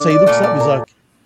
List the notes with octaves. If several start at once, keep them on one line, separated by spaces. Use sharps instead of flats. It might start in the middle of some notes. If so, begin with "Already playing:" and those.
Already playing: D3
D5
A#2 A3 D5
D5
A#4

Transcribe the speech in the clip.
So he looks up, he's like,